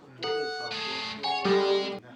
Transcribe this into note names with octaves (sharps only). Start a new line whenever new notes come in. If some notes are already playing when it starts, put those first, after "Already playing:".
A4 F#5
A3 G#4
C#5 F#5 G#5
G3 G#3 A4